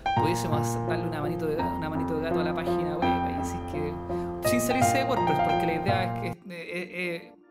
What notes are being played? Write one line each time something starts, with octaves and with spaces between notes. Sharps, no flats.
G5
A#2 A#5
A#2
F3
F3
F2 A#5
F2
F3
F3
F2 G5
F2
F3
F3
A#2 D#5
G5
A#2 F5
F3 A#5
G5
F5
F3 G5
A#2 F5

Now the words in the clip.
pudiésemos darle una manito de gato, una manito de gato a la página web si es que sin salirse de WordPress, porque la idea es que eh, eh,